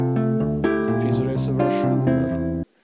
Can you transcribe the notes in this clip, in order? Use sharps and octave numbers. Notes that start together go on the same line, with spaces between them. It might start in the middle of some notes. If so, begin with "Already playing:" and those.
Already playing: C3 F4 A4
A3
D2
A3 E4 G4
A#2
C2
C2
G3 D4 F4
C3
E2 C4 E4
E2